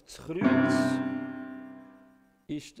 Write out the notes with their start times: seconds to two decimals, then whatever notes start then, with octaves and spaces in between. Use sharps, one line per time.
0.41 G2 C3